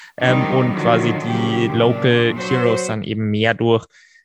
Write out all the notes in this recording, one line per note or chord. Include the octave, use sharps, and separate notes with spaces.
D#3 G3 C4 D4 D#4
D3 D#3 F3 F#3
C#3 F#3 G4
A#2 D4
F#3 F#4 C5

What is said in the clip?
ähm, und quasi die Local Heroes dann eben mehr durch